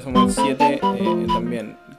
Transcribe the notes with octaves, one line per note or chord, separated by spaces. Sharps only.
G3 B3 C6
A3 C4 B5
B3 D4 A5
G3 B3 B5
G3
F3 A3 B5
B5